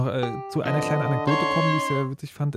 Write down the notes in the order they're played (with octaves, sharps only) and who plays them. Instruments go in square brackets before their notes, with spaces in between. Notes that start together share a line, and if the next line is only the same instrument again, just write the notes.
[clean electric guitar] G4
[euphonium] D3 [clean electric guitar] F3 B3 C4 [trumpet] D#5
[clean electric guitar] C#4 D#4 [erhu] C#5 [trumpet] C6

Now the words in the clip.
ich noch äh, zu einer kleinen Anekdote kommen, die ich sehr witzig fand.